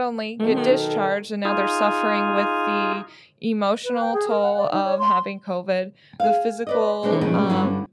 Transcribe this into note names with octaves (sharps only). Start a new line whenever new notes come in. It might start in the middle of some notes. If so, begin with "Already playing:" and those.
B1 D#3 A4
D#4 F4 G#4
B4
G5
G#4
A#4
F#5
D5
D#4
C#5
C6
G#4 F5
B4 D5 D#5
B2 G#3 C4 D4
G2 A#2 C#3 D#4 F#4
G2 D3 C#4 E4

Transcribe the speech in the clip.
only get discharged and now they're suffering with the emotional toll of having COVID, the physical, Mhm. um,